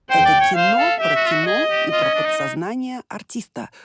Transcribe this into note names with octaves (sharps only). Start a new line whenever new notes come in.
C5 G5
D5
C#5
C5 F5
A4
G4 E5
F#4
F4
F#4
G#4 D#5
G4
F4 D#5
C#4
D4
D#4
D#4